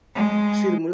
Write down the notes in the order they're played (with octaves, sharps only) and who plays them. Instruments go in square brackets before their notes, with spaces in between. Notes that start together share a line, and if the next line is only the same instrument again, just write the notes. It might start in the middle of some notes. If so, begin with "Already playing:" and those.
[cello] G#3